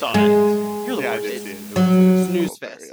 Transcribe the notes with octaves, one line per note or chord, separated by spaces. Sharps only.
G#3
F#3